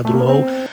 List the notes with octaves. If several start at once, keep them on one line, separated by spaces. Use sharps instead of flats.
A3
A#3
B3
C4